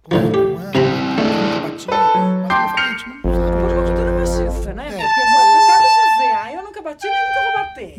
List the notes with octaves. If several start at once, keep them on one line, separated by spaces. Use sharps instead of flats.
A2 D3 F3
G4
C3 C4 E4 A#5 B5
A3 D4 E4 G#4
A4 B4
F#3
G5 A5 C6 D6 G6 C7
F6 G6 C7 C#7 F7
G#1 F2
A5
G5